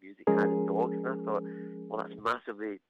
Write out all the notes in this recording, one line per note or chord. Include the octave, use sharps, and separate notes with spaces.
F3 G#3 C#4 G#4 A#4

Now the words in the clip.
music had in dogs, and I thought, well, that's massively